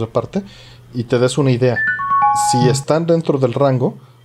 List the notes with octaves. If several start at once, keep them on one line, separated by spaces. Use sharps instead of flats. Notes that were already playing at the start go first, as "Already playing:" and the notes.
A6
F#6
C#6
C#6
G#5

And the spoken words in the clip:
de parte y te des una idea. Si están dentro del rango,